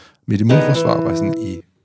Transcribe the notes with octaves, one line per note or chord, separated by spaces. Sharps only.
D#3 B3 D4 D#4 G4 G#4
E3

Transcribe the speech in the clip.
Mit immunforsvar var sådan i